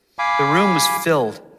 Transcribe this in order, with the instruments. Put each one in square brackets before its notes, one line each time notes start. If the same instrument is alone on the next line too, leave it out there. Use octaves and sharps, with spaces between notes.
[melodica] F5 G#5 B5 D6